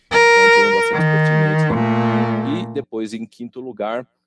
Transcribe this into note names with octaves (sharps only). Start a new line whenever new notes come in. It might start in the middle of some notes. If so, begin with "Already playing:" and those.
A#4
D#3
A#2 A3